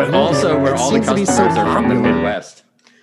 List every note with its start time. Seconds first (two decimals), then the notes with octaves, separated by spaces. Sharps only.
0.01 B4
0.12 F#2 C#5
0.32 C#3 D5
0.51 F#2 E5
0.70 E3
0.90 F#2
1.09 C#3
1.28 F#2 F#5
1.37 G#5
1.46 E3 A5
1.56 G#5
1.65 E2
1.85 B2
2.04 E2